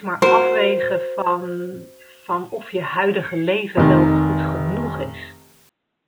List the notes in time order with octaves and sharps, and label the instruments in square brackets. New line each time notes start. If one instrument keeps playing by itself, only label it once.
[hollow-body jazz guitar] F#4 A#4 [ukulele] C5
[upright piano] F1 D#3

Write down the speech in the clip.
maar afwegen van, van of je huidige leven wel goed genoeg is.